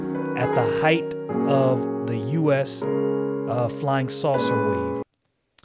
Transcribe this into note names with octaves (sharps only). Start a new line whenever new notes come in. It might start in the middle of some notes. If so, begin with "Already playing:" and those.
Already playing: D#3 F#3 C#4
B4
G#4
A#4
A#2 F#3 A#3 C#4 G#4
C#3 G#3 C#4 A#4
A#2 G#3 C#4 B4